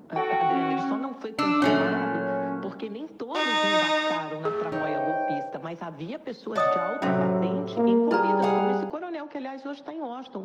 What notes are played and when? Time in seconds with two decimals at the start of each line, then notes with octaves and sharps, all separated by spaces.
0.16 F#4 A4 G5
0.48 C#4
1.38 D4 E6
1.62 A#2 F#3 A3 C#4
3.35 D#4
4.45 A3 G4 G#4
4.72 E3 F3 D#4 E4 C#5 G5
6.55 D4 C#5 D#5 F#5 D#6
7.02 A2 C3 F#3 C#4 C5 E5
7.77 A#3
8.11 G3 E4 G#4 B4 A#5
8.42 G#4 F5 F#5